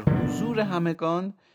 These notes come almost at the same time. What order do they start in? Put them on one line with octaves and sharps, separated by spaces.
D3 G#3 B3 D4